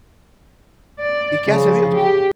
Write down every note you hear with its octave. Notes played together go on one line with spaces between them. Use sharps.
D5
C#3 F3
G4